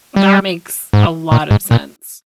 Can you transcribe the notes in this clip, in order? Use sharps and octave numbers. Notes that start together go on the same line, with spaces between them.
G3
G#2
A#2
G#2
A#2